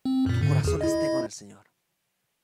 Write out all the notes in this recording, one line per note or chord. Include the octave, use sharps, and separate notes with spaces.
C4
F#2 A#2
G#2 D3
E2 G#4
E4 D#5